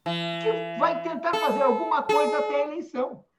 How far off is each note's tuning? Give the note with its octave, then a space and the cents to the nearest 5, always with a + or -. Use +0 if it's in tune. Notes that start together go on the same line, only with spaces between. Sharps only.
E3 +40
A4 -20
G#4 +45